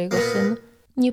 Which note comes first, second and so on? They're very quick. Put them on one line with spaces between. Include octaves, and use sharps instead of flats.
A#3 A#2 B3